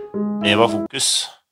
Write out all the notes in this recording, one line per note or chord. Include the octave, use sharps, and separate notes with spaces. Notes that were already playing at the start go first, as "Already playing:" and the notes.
Already playing: G#4
G#3
E4
E4